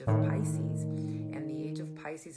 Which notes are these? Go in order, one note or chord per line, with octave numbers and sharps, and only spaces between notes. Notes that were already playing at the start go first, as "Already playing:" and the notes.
A2 D#3